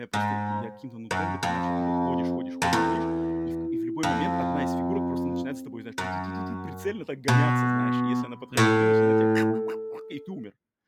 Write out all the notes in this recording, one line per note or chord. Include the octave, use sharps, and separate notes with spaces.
G#2
F#2
F2
F2
E2
F2
F#2
B2
A2